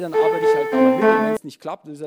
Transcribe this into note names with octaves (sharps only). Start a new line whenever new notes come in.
A4
A4
C4
A3